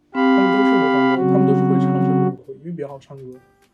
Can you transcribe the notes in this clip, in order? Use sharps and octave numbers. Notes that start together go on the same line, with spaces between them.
C4 G4 F5 B5
C#3 F#3 F#4